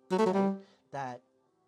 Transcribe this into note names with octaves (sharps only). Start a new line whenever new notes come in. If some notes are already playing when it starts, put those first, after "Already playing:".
F#3
A3
F#3
G3